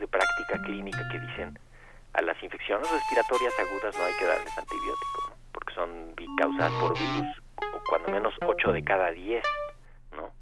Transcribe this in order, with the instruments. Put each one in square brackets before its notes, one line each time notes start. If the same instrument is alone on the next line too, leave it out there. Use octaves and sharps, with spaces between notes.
[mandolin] F5
[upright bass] G3
[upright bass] B2 [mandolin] F4
[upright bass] D2
[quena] A5
C6
C5
G#4
A5
C#6
[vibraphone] C#4 A5
[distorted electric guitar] B1 [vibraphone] A#4 A5 C#6
[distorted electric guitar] C3 [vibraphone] D4 G5
[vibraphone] F#5
[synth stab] G#4
C6
G3
F3
D2
D5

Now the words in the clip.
de práctica clínica que dicen a las infecciones respiratorias agudas no hay que darles antibiótico, ¿no? Porque son causadas por virus, o cuando menos 8 de cada 10, ¿no?